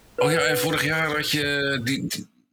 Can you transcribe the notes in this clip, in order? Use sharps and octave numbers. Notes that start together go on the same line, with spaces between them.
B4 F#5